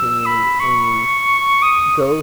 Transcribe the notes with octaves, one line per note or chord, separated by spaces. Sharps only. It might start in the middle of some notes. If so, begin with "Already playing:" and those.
Already playing: E6
B5
C#6
D#6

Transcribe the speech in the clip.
when you when you go